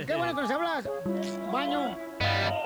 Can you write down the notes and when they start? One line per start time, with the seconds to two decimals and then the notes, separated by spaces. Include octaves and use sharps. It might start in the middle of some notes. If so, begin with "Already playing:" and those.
0.13 G#5 D6
0.85 G#4 C#5 F5
1.06 G3 C#4 E4 F4 C#5
2.21 G2 G3 B3 D#5 F5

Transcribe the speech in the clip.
Qué bueno que nos hablas. Baño.